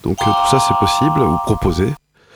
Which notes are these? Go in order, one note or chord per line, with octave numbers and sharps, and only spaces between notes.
F5 G5 A#5 C6 D6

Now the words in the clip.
Donc euh, tout ça c'est possible ou proposé.